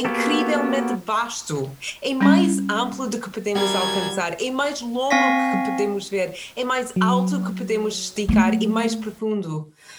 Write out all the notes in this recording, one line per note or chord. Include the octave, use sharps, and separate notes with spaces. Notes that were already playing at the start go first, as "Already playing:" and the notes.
A#3 B3 F#4 G4 A4
G3 C#4
G3 F#4 A#4 G#6
C4 F5 G#5 C#6 A#6 B6
F#3
A3 A#3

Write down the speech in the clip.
incrivelmente vasto, é mais amplo do que podemos alcançar, é mais longo do que podemos ver, é mais alto do que podemos esticar e mais profundo